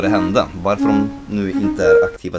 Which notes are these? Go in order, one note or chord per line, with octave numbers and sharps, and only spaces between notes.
D#4
C#4
C#4
D#4
A#4